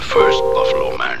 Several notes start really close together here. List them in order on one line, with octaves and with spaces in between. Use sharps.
C5 A#4 G4